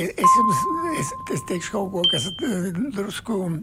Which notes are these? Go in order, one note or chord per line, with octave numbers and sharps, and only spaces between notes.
C6
G7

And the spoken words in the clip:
Es, jums, es, es teikšu kaut ko, kas eh, drusku